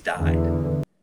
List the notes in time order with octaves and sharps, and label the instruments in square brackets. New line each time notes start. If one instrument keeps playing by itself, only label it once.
[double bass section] E2 D3 E3